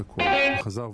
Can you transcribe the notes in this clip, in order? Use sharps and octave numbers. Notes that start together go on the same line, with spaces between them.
F4
G4
C#4